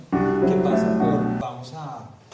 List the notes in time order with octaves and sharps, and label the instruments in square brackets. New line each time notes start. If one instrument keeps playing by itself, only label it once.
[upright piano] C2 [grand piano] D4 F#4
[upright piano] F#3 [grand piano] C4 E4
[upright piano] A3 [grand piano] C4 E4
[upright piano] B2 [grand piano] D4 F#4